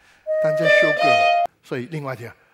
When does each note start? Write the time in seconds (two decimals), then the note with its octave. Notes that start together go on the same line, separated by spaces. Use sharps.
0.27 D#5
0.63 D5
0.99 D#5 F5